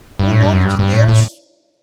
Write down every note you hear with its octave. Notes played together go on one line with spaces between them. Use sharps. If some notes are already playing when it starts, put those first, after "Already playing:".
G2
A2
G2
F#2
G2
G2
A2
A2